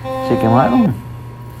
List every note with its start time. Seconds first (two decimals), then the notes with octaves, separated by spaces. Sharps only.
0.04 C4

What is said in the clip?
se quemaron